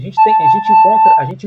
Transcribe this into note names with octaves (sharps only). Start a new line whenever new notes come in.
A5